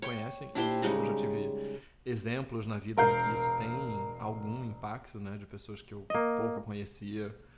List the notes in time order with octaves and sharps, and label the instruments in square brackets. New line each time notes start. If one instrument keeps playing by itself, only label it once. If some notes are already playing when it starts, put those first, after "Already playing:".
[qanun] C#5 G5
D4 E4 G4 C5
C#3 G3 G#3 D#4
[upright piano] E1 A#4 F5 G6
[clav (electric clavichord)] A#3 D#5